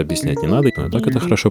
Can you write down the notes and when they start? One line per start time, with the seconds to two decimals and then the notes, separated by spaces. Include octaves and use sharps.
0.09 D#4
0.23 C#3
0.36 A#4
0.49 E4
0.63 B6
0.79 F2
0.93 A3
1.08 C3
1.22 F3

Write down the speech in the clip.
объяснять не надо, он так это хорошо